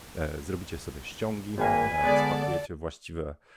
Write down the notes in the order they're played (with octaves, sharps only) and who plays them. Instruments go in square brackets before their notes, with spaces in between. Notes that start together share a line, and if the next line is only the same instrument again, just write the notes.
[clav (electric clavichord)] G#1 G2 A#3 [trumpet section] B4 G#5
[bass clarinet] D3 [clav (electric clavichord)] G#3 B3 [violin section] A4 D5